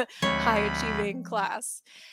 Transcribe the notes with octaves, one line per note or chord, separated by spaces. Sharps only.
D2 F3 G#3 C4 C#5 B5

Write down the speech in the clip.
high achieving class.